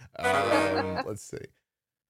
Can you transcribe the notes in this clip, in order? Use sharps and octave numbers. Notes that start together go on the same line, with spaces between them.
B3
C#3
A#2
D#3